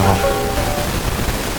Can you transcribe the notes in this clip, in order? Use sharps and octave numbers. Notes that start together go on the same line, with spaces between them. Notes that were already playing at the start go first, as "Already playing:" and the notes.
G#4 B4 G5 F6
C#5
D5 F#5